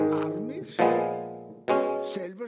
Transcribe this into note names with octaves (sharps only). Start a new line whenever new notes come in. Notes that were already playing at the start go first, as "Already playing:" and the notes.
Already playing: G#2 D#3 G#3
A#2 F3 G#3 B3
B2 G#3 C#4